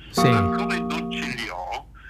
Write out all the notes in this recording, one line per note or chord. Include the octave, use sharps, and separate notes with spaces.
F3 A#3 G4 F5 C#6 D#6